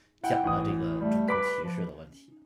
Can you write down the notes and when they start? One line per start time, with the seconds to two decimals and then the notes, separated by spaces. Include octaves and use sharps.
0.24 E4 F#5 G5
0.43 A1 G#2 E3 D#6
1.01 G3 A3
1.28 B4 B5 D6 B6
1.64 F3